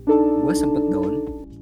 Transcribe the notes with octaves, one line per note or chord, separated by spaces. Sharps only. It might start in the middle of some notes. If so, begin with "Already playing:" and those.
D4 D#4 A4 D5 A5